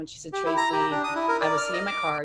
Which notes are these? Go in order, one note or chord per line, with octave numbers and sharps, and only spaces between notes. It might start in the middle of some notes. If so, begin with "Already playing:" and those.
G4
E4
A#5
G4
D4
D#6
E4
A#4
D5
F6
D#5
D6